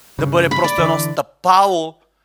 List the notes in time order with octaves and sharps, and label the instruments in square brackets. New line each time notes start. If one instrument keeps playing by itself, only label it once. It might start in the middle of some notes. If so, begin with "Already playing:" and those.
[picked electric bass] G2 C#3
[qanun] B5
D5
[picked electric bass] D3 E3